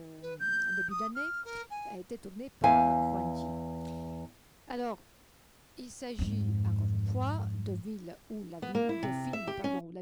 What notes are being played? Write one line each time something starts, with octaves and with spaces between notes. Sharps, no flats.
B4
G6
D#6
F6
A#4
G#5
E2 F5 G#5
F2 G#2
B3
A#3
E4
C3
E5
G4
C#4